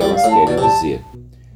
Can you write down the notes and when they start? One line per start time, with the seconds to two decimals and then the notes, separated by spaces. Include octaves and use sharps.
0.01 G3 D5
0.15 F5
0.24 A2
0.31 A5
0.47 B2 D5
0.58 C3
0.62 A5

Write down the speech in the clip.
elas querem dizer.